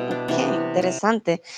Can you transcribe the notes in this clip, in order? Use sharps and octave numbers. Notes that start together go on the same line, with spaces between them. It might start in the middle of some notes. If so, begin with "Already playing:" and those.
Already playing: B2 G3 C4 E4
D4
C3 E3 B3 D4
C3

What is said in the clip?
Ok, interesante.